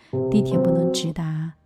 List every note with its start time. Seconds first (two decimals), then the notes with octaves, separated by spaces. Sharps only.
0.13 C3
0.51 F#3 C4